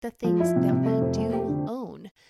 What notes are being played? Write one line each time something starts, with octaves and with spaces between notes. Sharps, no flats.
F3
E4
C3
C3
A3
F2
A3
G4
D3